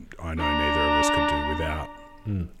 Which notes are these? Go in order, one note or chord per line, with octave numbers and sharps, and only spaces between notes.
D4 A#5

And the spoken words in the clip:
I know neither of us could do without. Mm.